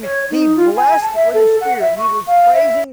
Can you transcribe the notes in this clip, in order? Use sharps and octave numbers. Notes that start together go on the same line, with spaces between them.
C#5
D#4
F4
G#5
A5
E5
A4
F#5
E5
C#6
F5
E5